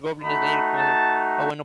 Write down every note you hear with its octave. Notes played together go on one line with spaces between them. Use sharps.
A3 D#4 F#4 B5
A5